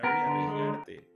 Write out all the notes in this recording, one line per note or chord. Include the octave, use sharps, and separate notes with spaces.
B3 A#4
D3
G#3